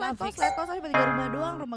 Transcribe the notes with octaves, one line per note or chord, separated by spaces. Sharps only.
F#5 G5
C#3 C4 G#4 D#5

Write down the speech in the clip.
lah, konslet, konslet, konslet cuma tiga rumah doang. Rumah